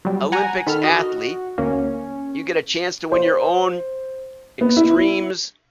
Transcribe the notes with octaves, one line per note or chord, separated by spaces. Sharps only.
F#3 G3
F#5 G#5 A#5
D#3 A4 B5 F6
F#4 D#5
D2 A#3 C#4
C5
B3
E4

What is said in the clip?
Olympics athlete, you get a chance to win your own XTREMES